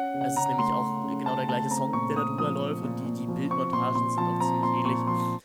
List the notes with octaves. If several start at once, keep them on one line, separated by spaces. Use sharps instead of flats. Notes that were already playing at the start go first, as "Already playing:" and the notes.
Already playing: C#4 F#5
C#3
F#5
C#3 A#5
A3 C6
C#4
C#3
C#3 A5
A3 A5
C4 A#5
A#2 C#6
A#2 D#6
F3 D#6
C4
A#2
A#2
F3
C4 C#6
A#2 C6
A#2 C6
F3 A5
C4 A#5
A#2 C6
A#2 C#6
F3 C6